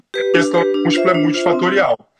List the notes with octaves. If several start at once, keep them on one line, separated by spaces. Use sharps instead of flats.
G4 B4
D4
G4 B4
D4
F4 C5 E5
D4
F4 C5 E5
C4